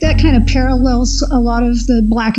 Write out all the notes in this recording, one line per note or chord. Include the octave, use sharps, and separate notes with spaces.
F1 C#4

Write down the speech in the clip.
that kind of parallels a lot of the Black